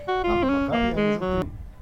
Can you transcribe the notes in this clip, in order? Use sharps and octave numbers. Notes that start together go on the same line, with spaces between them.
F#4
F4
C4
C#4
A#3
G#3
F#3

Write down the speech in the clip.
napad Makabija, međutim